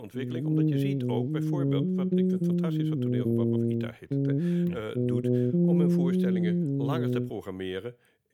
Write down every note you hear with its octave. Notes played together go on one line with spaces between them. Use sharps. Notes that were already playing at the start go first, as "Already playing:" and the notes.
B2
D#3
C#3
B2
D#3
C#3
F#3
F#3
F3
D#3
B2
A#2
C#3
F3
B2
B2
F3
F#3
F3
C#3
B2